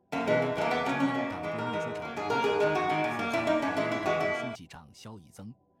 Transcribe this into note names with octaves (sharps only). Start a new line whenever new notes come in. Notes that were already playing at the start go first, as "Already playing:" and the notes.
F#2 A#3
E3 G#3
F#2
E3 G#3 A#3
E2 B3
B2 F#3 A#3 C#4
E2 C#4
B2 F#3 A#3
G#2
E3 G#3
G#2 A#4
E3 G#3
G#2
F#3 A#3
G#2 G#4
F#3 A#3 A#4
G#2 G#4
D#3 G#3
G#2 F#4
D#3 G#3
A#2
A#3
A#2 E4
A#3 D#4
G#2 C#4
E3 G#3 E4
G#2 E4
E3 G#3 F#4
B2 E4
A#3